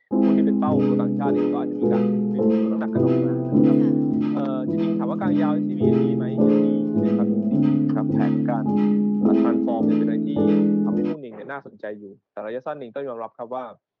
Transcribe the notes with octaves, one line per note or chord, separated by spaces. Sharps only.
G#3 C4 E4
C3 G#3 B3 D4 G#4
F3 B3 D4 G#4
B2 G#3 B3 F4 A4
A3 E4 A4 C5
C3 F3 B3 E4
D3 A3 C4 E4 B4
D3 F3 A3
E3 G#3 B3 E4
D3 G#3 B3 D4
C3 F3 A3 E4 G#4
E3 A3 D4 G#4 C5
A2 F3 G#3 B3
D3 A3 C4
D3 A3 C4 E4
F3 G#3 D4
A3 C4 E4 G#4
E3 A3 D4
E3 G#3 D4 A4
F3 B3 D4 F4